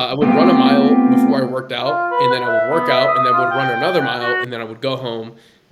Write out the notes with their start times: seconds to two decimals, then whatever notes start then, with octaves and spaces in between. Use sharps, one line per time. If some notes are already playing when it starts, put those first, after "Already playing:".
0.22 A3 B3 C4 F4 G4
1.84 F4
2.11 B4
2.30 F#5
2.47 E5
2.70 B3
2.90 E5
3.08 D#6
3.33 F4
3.51 G5
4.01 F#5
4.21 F#4